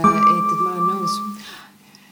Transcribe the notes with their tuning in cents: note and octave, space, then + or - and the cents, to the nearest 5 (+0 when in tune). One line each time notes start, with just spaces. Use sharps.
G#3 +0 D6 +0